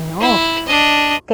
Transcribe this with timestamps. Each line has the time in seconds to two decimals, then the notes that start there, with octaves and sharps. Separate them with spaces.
0.21 E4
0.67 D4 D#5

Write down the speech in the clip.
no. Ok,